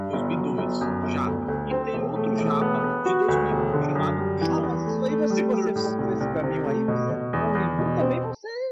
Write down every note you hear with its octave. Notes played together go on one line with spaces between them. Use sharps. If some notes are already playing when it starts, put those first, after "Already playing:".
Already playing: G2
G1
F#3
G1
F#2
G1
D2
D2
C4
E1
A3
E1
B3
B3
F#4
D2
E1
D3
F#2
G3
E3
E2
A3
A3
G3
G3
A2
C2
C2
C3
A3
B2
B2
E2
E2
B2
C4